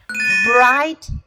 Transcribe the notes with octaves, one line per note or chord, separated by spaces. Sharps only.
F#6
D#7
A6
D#7
A#6